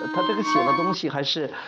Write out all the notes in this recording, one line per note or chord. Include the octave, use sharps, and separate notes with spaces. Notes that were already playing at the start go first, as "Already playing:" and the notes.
Already playing: D#4
C6
D#4 C#6
F4
D#4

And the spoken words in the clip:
他这个写的东西还是